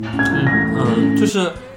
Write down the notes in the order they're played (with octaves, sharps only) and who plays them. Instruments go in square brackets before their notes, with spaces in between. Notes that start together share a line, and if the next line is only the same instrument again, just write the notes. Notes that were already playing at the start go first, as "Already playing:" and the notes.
Already playing: [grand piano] A2
C#4
G#6
E3
A#6
A3
A2
C#4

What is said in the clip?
嗯嗯、就是